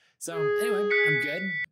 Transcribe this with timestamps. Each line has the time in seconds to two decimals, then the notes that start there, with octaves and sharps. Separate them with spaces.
0.33 G#4
0.90 F#6 B6 C#7